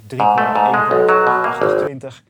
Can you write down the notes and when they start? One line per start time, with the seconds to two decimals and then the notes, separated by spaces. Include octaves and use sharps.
0.20 G#2
0.38 A3
0.56 G#2
0.74 G#3
0.91 B1
1.09 F#3
1.27 B2
1.44 A#3
1.61 G#1